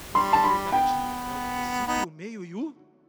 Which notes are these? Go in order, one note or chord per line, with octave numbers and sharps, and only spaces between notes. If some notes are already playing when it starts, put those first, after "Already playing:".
G3 C6
A5
B5
B3 G5
B3 D#4